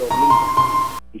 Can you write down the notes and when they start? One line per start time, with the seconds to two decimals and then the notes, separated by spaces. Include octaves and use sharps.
0.11 A#5
0.30 C6
0.57 C6